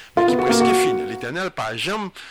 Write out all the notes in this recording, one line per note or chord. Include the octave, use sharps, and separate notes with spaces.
F4
B3
F#4
A#3
F#4